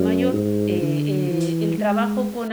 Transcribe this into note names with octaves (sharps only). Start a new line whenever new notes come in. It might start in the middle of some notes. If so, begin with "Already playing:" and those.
Already playing: F#2
G#2
D3
E3
G#3